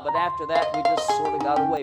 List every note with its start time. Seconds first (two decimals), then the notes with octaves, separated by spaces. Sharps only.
0.09 A#5
0.15 C6
0.55 F5
0.62 D#5
0.74 F5
0.85 F5
0.97 D#5
1.08 G#4 G#5
1.25 G4
1.40 D#4
1.56 C#4 G5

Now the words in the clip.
but after that, we just sort of got away